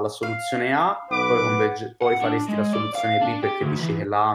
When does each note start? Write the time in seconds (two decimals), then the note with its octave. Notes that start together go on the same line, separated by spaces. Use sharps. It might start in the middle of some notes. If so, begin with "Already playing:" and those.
0.23 F5
1.11 B1 B4 F#5 D6
2.02 F#5
2.22 D4
2.48 G#3
2.73 D5
2.95 F5
3.21 D4
3.43 G4
3.61 D2
3.78 E2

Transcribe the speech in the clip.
la soluzione A, poi, converge, poi, faresti la soluzione B perché dici che la A